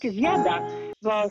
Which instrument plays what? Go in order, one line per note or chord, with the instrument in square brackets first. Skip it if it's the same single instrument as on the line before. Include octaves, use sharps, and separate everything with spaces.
[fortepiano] B2 E3 F3 [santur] G#4 [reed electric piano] G#5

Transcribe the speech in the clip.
zjada, bo